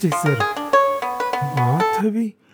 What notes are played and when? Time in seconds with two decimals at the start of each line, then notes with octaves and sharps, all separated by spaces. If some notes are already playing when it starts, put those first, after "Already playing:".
0.12 F3
0.26 A#4
0.40 G#4
0.57 D4
0.73 C#5
1.02 B3
1.20 B4
1.33 B3
1.57 B3
1.80 A4